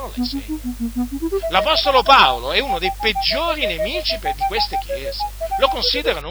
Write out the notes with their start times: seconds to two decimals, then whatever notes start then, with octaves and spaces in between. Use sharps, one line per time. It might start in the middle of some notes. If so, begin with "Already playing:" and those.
0.17 B3
0.32 C#4
0.48 D#4
0.64 B3
0.79 A#3
0.96 B3
1.12 C#4
1.21 E4
1.32 G4
1.42 E5
1.58 D#5
1.74 E5
1.85 G5
1.95 G#5
2.06 E5
2.21 G5
2.69 G5
2.85 G5
3.00 G#5
3.15 G5
3.31 E5
3.47 D#5
3.62 D#5
3.79 D#5
3.94 D#5
4.09 E5
4.25 G5
4.41 G5
4.57 G#5
4.73 G5
4.89 C#5
5.04 C#5
5.20 G#5
5.41 E5
5.51 G5
5.67 G5
5.83 B4
5.94 B4
6.04 A#4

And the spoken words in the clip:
non la insegnano. L'Apostolo Paolo è uno dei peggiori nemici di queste chiese, lo considerano